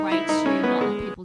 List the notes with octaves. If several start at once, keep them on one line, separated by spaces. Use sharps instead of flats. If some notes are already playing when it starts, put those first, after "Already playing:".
Already playing: D#4
E4
D#4
C#4
B3
G#3